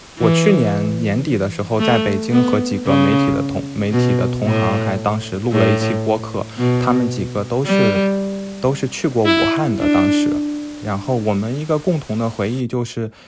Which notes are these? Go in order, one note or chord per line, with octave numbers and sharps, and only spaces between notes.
E3
A3
B3
C#3
B2
A2
A2
B2
G3
E4
D4